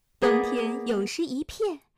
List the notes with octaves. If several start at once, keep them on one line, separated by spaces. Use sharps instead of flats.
A#3 B3 G#4 D5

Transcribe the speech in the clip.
冬天有时一片，